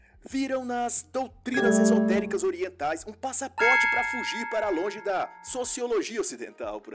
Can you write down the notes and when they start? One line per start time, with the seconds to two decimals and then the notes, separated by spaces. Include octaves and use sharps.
1.54 G3 A3 G4 G#6
3.58 A5 A#5 F6 G#6 C7 C#7